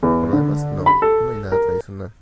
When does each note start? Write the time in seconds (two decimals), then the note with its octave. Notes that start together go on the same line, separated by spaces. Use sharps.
0.03 E2
0.33 D3
0.86 B5
1.02 A4
1.52 A#4